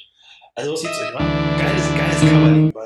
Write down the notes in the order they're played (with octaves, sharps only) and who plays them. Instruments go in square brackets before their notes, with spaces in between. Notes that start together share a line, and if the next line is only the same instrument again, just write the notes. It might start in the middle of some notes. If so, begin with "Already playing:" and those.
[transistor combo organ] D#5 E5
D2 E3 D4
[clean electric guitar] D#3